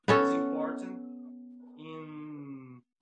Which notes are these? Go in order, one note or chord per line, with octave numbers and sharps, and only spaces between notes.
B3 C#4 A4